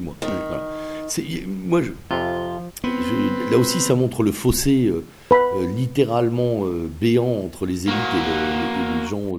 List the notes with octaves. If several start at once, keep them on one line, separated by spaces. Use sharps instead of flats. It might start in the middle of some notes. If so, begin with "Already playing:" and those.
D#3
F2 C3 F3 F4
B3 C4 B4
B4 B5
A#3 F#4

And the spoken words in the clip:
mois. Voilà. Moi, je, je, là aussi, ça montre le fossé euh, littéralement euh, béant entre les élites et, le, les, et les, gens